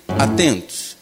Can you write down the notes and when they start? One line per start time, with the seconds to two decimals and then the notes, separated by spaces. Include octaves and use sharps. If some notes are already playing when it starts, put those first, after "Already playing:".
0.09 F#2
0.16 A2
0.23 F#2